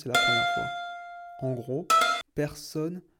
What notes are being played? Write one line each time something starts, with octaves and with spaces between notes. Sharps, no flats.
F5
E5
F5